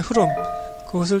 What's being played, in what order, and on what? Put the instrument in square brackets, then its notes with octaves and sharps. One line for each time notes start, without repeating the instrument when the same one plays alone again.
[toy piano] F5
E5
D#5
A4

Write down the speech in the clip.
흐름 그것을